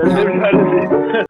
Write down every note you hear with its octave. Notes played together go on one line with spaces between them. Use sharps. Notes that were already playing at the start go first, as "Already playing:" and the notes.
F3 F#3
D#3 F#3 G#3 B3 D4 D#4
D4 F#4 A4 A#4